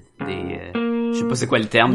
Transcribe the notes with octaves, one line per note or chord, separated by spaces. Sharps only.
C#2
A#3